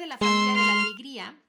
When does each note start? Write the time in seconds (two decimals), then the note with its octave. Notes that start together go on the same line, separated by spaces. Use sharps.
0.21 G#3 C6 E6
0.55 C6 F6